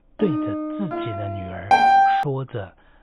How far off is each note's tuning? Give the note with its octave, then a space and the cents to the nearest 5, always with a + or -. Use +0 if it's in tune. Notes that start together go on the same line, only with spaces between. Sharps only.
D#4 -25
F4 -45
G5 +0